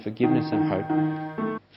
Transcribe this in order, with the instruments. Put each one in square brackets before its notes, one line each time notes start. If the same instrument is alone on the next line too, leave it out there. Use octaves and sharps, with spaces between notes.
[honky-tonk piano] D#3
D#3
D#3
A3